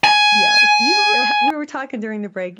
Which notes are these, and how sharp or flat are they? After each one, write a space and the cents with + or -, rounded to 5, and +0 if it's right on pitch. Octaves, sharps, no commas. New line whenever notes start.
G#5 +10